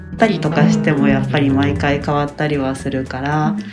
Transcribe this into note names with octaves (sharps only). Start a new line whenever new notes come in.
E3
D#3
E3
D#3
C3
C3
B2
G2
E2
F#2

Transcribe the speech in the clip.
たりとかしてもやっぱり毎回変わったりはするから、